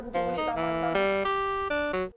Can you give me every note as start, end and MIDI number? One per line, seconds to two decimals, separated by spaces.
0.14 0.35 53
0.37 0.49 63
0.56 0.92 52
0.94 1.22 55
1.25 1.67 67
1.70 1.90 62
1.93 2.04 54